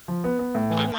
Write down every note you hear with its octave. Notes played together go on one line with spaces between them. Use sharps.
F3
B3
B3
A2
E3